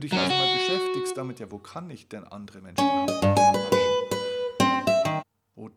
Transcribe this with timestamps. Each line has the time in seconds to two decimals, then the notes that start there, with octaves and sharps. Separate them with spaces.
0.12 F#3 C#4
0.30 F#4
2.78 C#4
3.08 D#5
3.22 G2
3.37 G#5
3.54 B4
3.72 B4
4.11 B4
4.60 C4
4.87 E5
5.05 D#3